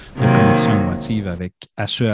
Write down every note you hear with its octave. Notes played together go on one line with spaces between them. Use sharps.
C3 D#3 F#3 A#3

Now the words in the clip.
connexion émotive avec à